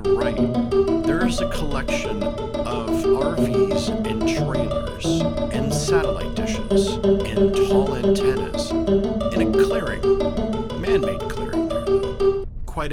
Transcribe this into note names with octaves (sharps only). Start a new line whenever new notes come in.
G4
D4
B2
B3
G4
E4
E4
B3
D5
B4
B4
D4
A4
D4
A4
D4
A4
E4
G4
D4
B2
G4
D4
A3
A4
E4
D3
D4
D5
B4
E3
D4
D4
A3
D3
G4
D5
B4
A3
B4
G3
A4
G3
B4
G3
G4
G3
A4
G3
G4
A4
D4
E4
G3
A3
D5
A2
G4
D5
B4
G4
D4
A3
A4
B4
G4
D5
A4
A4
E4
D5
G4
B4
G4